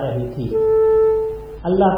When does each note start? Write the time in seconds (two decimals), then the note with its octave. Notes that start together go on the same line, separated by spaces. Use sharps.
0.53 A4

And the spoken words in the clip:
رہی تھی، اللہ